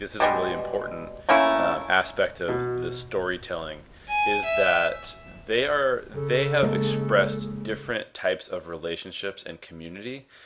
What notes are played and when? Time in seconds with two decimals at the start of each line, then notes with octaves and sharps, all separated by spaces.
0.20 B2 G3 G#3
1.29 A3 A#3 C#4 E4
2.48 B2
4.09 G#5
4.45 E5
6.15 C#3 A4
6.63 G#3 A#3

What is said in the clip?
this is a really important um, aspect of the storytelling is that they are they have expressed different types of relationships and community.